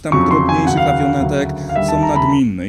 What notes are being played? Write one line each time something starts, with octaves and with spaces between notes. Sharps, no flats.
F2 C#3 F#3 C#6
C6
G#5
D#2 C#3 F#3 F#5
F5
F#5
D2 C#3 F#3
F5
D#2 D3 G3 E5
A5
A#5
B5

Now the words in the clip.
tam drobniejszych awionetek są nagminne